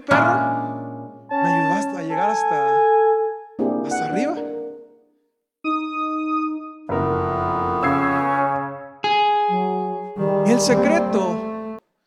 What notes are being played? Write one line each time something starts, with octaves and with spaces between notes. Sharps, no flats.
A#2 G#3 A#3 C#4 D4 E4
C#4 A5
A4 G#5
A#3 C4 D4 E4 G4 G#4
F#5
D4
A#4
D#4 D#6
F#1 F2 B3 A#4
C#3 C#4 E6 G#6 C7
G#4
F#3
D#3 G3
A#3 C4
A3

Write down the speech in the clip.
perro me ayudó hasta a llegar hasta, hasta arriba. Y el secreto